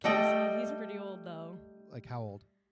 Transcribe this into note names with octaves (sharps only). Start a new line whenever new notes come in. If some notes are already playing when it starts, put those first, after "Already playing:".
G3 A3 D#5 G5